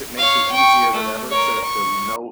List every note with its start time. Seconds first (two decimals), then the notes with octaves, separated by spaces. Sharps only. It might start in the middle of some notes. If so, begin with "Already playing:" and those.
0.17 C#5 F5
0.51 G5 C#6
0.93 A3
1.30 A#4 C#5
1.64 C#6